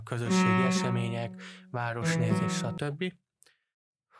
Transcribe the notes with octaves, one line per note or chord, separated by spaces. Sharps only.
F#3
E3
F#3